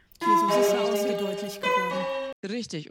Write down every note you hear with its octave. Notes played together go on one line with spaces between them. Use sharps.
E4
G3
B4
C4